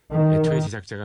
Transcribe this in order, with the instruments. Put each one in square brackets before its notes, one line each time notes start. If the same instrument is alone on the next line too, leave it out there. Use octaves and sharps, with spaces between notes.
[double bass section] D#3